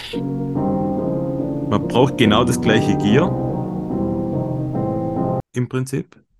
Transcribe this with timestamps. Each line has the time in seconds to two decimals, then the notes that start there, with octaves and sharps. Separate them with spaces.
0.13 C#3 F#3 A#3
0.55 F#2 D#3 G3 C4
0.97 C#3 F3 G#3 C4 E4
1.38 C#3 E3 A3 D4
1.80 G#2 F3 A#3 D4
2.22 E2 B2 F#3 B3
2.64 D3 F#3 B3 D#4 G4
3.06 C2 B2 G#3 C4 E4
3.49 D#3 F#3 A#3
3.90 E2 B2 G3 C4 E4
4.32 F2 C3 D#3
4.73 A2 E3 G#3 C4
5.16 C3 F3 G#3 C4